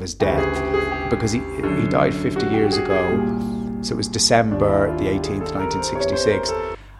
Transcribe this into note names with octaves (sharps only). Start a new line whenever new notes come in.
D2 C#3 E3 G4
G#4
G4
G#4
G4
F#2 D3
F#4
G4
G#4
G#4
C2 A#2 G4
D#2 D#3 D4
E4
F4
G4
G#4
A4
A#4
C5
E2 C3 E3 C#5
C5
A#4
A4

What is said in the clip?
his death, because he, he died 50 years ago. So it was December the 18th, 1966.